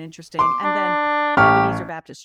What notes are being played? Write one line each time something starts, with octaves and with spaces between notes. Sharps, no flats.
C6 D6
D4
A1 G4 C#6 F6